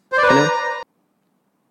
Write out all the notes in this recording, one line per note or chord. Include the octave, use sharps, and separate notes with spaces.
C5
D5
B4
A#5